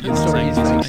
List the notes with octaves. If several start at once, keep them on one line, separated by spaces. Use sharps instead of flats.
D#2 D#3 A#3 D#4 A#4
D#2 D#3 A#3 D#4 A#4